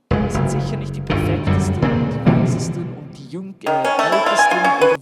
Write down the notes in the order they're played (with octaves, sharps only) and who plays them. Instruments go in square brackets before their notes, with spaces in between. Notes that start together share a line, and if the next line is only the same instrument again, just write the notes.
[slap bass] F1 G#3
F#1
G1 D2 D#3
F#2 D3 G3
A#2 C#3 C4
B2 E3 G3 A#3
[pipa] D#3
C#4
A3
E4
F4
G#5
F4
C#4
B4